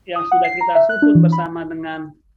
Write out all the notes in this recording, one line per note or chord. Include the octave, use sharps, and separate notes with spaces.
D#6
F#5
C7
A#5
E5
F#6
D4
E3
B5